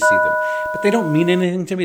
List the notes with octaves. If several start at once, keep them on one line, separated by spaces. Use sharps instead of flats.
D#5 B5 F#6